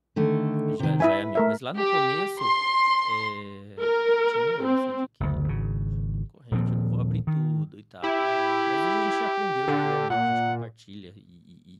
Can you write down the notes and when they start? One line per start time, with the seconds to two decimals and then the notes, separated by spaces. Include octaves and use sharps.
0.16 D3 D#3 A3
0.79 C3 D#3
1.00 E4 B4 E5 G#5
1.35 A3 A#4 E5
1.79 G4
2.40 C6
3.81 A#4
4.65 C4
5.20 F#1 D2
5.48 G#1 C#3
6.51 D#1 A#2 F3 C4
7.27 D#3
8.04 E4 G4
9.68 D3
10.10 A#2 F#5